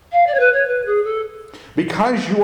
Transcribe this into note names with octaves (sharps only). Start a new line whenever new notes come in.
F5
D5
C#5
B4
C#5
B4
G#4
A4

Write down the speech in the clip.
Because you